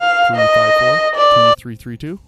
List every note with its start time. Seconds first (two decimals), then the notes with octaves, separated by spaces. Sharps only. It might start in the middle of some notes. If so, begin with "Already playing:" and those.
Already playing: F5
0.36 D#5
1.15 D5